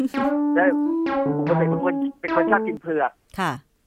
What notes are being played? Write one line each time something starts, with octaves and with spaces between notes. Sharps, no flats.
C#4
D4
C#4
D4
E4
C#4
D3
E3
C#4
E4
A3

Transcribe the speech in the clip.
แล้วปกติผมเป็นคนเป็นคนชอบกินเผือกค่ะ